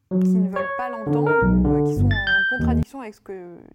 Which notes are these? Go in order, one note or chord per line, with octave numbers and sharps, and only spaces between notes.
F#3
C#5
D3
A#4
B1
D3
G1
A6
G6
D#2